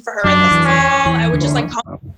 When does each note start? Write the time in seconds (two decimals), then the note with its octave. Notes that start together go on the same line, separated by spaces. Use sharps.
0.24 F#2 F#3 D4
0.51 E2 E3
0.65 C#4
1.05 E2 E3
1.33 D2 D3